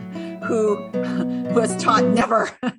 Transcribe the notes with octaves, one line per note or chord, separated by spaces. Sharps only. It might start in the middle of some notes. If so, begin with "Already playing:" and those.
Already playing: A2 F#3
E4
A2 F#3 E5
C#5
B2 F#3 B3
B2 F#3
F#4
E4
C#4
A2 F#3 B3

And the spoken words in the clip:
who was taught never,